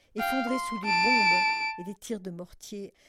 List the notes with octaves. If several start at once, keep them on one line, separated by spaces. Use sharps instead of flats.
F5 G5
C6
A5 D7